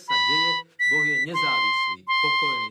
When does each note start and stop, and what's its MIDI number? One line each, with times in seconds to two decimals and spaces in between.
0.08 0.59 83
0.80 1.24 95
1.34 1.93 84
2.08 2.68 84